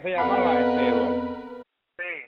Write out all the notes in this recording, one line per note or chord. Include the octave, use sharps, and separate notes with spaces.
F2 B3 A#4 B4 F5 F#5 B5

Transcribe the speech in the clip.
se llamaba este Eduardo. sí